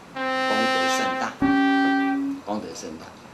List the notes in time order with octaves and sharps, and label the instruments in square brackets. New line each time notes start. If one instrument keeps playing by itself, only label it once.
[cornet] C4
[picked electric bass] C#4 [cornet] G4